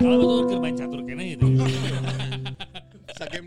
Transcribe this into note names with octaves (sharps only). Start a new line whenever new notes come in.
B3
F4
C3